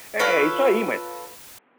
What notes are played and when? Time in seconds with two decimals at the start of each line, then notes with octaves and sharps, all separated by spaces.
0.19 F4 A4 B4 C#5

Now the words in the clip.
É, é isso aí, mas